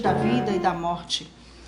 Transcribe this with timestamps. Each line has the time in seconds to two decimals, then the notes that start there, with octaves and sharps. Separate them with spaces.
0.05 F1 F2 C#3 F#4
0.22 F4
0.28 F#4
0.49 F4